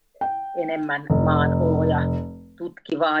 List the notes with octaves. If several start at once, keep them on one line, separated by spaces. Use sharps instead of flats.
G5
F1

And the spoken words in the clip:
enemmän maan oloja tutkivaa